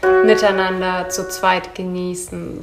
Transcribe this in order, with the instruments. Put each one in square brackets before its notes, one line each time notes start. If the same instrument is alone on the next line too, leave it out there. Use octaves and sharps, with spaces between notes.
[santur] F#4 C#5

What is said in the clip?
miteinander zu zweit genießen.